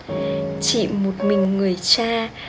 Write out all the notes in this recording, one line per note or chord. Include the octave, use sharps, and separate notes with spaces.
F#2 D#3 G#3 C#5
C#5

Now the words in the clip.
Chỉ một mình người cha